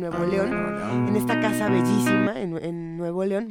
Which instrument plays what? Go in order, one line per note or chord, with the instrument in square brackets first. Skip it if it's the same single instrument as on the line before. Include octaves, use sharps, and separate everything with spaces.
[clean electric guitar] F3
G#3
B2
D#4
B2
D#4